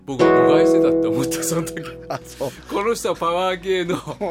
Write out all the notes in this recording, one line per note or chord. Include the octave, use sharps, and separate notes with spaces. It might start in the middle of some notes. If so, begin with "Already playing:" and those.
E3 F#3 G#3 F#4